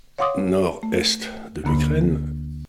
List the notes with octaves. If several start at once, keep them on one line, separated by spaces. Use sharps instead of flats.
C#5 F5 F#5 C6 D6 D#6
A3
D2 D3 A#3 B5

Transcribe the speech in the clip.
nord-est de l'Ukraine